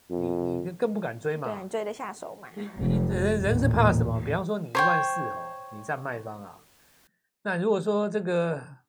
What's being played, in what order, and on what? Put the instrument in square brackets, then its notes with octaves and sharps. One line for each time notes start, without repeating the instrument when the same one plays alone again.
[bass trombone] F2
[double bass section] F1
A1 D#2 A#2
[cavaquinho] C5 C#5 G5